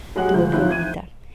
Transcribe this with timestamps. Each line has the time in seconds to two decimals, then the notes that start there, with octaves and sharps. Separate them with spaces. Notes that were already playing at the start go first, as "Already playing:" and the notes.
0.16 F#3 G#3 G4 F#5 F#6 F#7
0.34 D2 F3 E4 G6
0.53 D#3 F3 C4 D#4 E4 F#6
0.69 G6 G#6 D#7